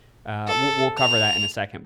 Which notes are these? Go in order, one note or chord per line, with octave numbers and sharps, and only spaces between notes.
A4
F7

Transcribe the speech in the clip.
uh, we'll, we'll, cover that in a second.